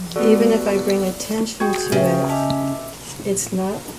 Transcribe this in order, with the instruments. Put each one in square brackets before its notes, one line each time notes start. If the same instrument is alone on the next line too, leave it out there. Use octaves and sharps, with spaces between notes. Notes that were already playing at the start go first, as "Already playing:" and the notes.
[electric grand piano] B3 F#4 [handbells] G4 A4 [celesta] D5
[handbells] F#4 G#4 [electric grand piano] G5 C#6 G#6
[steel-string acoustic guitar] C#3 [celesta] B4 E5
[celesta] D#5 G#5 A5 [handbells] E5 D6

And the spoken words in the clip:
even if I bring attention to it, it's not